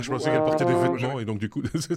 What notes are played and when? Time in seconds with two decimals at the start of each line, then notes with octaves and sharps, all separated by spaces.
0.23 D#3
0.60 F3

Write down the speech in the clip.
Ah, je pensais qu'elle portait des vêtements, et donc du coup...